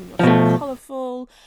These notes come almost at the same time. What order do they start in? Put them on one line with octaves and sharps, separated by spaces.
F3 B2 A3